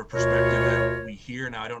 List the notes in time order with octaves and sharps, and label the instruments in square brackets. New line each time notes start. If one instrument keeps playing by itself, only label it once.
[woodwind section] D2 B2 F4 A#4 C#5